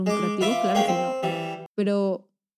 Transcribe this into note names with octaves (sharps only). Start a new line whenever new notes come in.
G#3 D6
F4 B4 E5 D6
G#3 A#3 C#4 G5
C4
E3 G3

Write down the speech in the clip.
un creativo. Claro que no. Pero